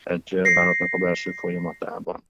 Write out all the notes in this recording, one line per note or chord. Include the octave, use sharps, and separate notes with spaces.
A#6 C7